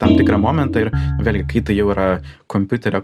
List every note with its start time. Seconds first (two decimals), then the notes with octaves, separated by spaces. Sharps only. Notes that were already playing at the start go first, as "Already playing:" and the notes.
0.03 F2 A#3 C#4 D#4 E4
0.93 D2 C#3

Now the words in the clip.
tam tikrą momentą ir vėlgi, kai tai jau yra kompiuterio